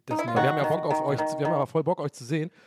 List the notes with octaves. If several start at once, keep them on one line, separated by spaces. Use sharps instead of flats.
D#4
E4
F4
D#3 F#4
D#3
D#3
D#3
D#3